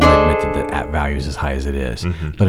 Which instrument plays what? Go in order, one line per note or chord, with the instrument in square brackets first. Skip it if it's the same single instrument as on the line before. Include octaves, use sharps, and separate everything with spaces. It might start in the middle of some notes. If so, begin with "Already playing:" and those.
[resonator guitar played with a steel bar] D4 G#4 A4 C5 D#5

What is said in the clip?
want to admit that the at value is as high as it is, but